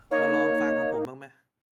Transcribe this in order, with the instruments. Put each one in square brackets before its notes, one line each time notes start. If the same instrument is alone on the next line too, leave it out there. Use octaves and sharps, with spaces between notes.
[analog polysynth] A#3 D#4 [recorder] C#5